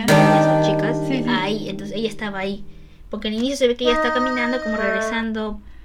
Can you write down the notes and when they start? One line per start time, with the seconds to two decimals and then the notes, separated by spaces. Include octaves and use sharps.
0.08 D#3 G3 D4
3.83 D#4 D#5
4.75 A3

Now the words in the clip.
las niñas o chicas. Sí. Ahí, entonces ella estaba ahí. Porque al inicio se ve que ella está caminando como regresando